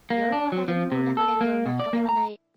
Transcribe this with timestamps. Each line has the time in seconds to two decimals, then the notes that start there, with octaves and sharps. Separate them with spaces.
0.10 A#3
0.32 D4
0.52 F#3
0.68 F3
0.92 C3
1.17 A4
1.41 A#3
1.66 B2
1.80 D5
1.93 A#3
2.09 A#5